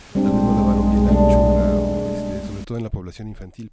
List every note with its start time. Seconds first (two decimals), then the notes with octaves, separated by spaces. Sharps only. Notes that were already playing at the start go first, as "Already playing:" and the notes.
0.15 B1 G3 G#3 C4 D4
1.08 G3 A3 D4